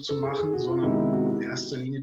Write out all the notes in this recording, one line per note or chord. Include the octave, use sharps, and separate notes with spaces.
A4
G#4
G#4
F#4
F4
C3 D#3 G#3 B3 E4
E4
F#4
G4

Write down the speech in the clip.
zu machen, sondern in erster Linie